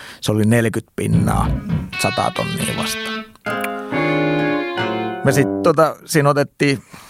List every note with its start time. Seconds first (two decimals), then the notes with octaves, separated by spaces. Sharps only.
1.12 E2 G2 C#3 E3
1.27 A#1 G#3
1.42 F1 C#2 C#3 E3
1.56 G#3
1.69 C2 F2 F#3 G3
1.93 F#4
2.37 G4
2.60 A3
2.78 A3
3.46 G#3 C4 F5
3.92 D#3 D4 F4 G#4 C#5
4.39 C#4
4.77 A2 F#3 G4 C5 F#5
5.27 G2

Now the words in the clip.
se oli 40 pinnaa, 100 tonnia vastaan. Me sitten tota, siinä otettiin